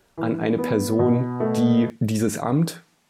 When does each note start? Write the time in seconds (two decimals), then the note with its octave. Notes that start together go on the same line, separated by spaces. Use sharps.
0.18 E3
0.58 B3
0.99 B2
1.40 A3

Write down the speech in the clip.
an eine Person, die dieses Amt,